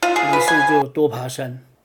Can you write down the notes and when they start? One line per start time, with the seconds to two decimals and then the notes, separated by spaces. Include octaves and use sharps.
0.02 F4
0.16 G#4
0.33 B4
0.48 G#5